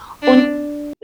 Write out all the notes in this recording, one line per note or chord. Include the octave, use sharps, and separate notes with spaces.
D4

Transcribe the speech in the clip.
Und